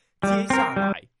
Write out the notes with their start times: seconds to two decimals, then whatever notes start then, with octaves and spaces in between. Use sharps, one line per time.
0.23 G3
0.50 C4 A#4
0.76 G3